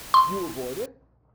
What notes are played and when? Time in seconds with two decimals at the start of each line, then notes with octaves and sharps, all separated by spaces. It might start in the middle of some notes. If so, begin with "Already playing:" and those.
0.14 C6